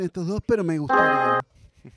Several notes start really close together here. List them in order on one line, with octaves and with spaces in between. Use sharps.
C4 G#4 D#5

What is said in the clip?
estos dos, pero me gustaría.